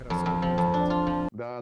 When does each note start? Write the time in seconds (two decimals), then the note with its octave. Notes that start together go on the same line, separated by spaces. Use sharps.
0.10 F2
0.26 F2
0.42 F3
0.58 F2
0.74 D4
0.90 F4
1.07 F3